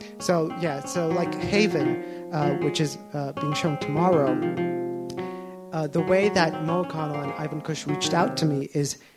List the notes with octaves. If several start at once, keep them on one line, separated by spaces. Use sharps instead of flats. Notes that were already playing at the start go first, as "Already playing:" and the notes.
Already playing: G#3 A#3
C#4
C4
C4
C#4
C4
F#3
D#3
F3
F3
F#3
D#3
F3
F3 F#3
G#3
C#4
C4
C4
G#3
F3
C3
D#3
F3
F3
F#3
F#3
G#3
F#3
D#3
C4
C#4
C#4
C4
A#3
G#3 A#3
F#3
D#3
C3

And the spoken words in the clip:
so, yeah, so like Haven, uh, which is uh, being shown tomorrow, uh, the way that Mo O'Connell and Ivan Kush reached out to me is